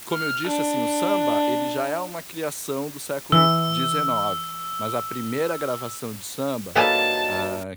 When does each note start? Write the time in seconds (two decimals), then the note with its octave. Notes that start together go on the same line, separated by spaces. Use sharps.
0.12 F6
0.48 D4
3.32 E3 E6
6.76 G2 F#3 A#3 D#4 A4 B4 A5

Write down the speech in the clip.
como eu disse, assim, o samba ele já é uma criação do século XIX, mas a primeira gravação de samba uh,